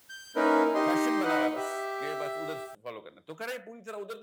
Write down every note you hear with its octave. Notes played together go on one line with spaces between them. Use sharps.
G6
A#3 C#4 D#4 E4 A#4 B4
D#4 G4 D#5 C6
D#4 B4 D#5 F#5
G4 E5